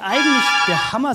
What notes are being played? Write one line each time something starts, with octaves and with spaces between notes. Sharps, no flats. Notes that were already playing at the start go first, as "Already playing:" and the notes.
G#5 B5 D6 F6 G#6 A6